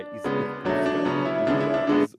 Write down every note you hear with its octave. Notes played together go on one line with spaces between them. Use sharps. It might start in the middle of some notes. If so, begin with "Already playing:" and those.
Already playing: D4
C#3 G#3 B3
B2 F#3 A3 D4
D4
C#3 F#3 B3 C#4
E4
C#3 G#3 B3 D4
E4
D4
D3 G#3 B3 D4